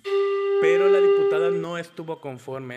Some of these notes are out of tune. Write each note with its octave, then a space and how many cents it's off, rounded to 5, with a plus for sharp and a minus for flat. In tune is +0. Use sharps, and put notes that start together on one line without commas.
G4 +25